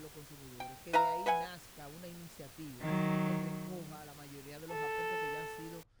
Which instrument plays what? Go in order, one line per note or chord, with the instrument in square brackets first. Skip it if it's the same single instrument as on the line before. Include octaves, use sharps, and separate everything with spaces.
[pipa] G5
B4 E5 F5 A#5
B4 E5 F#5 G#5
[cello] D#3 F#3
[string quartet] A4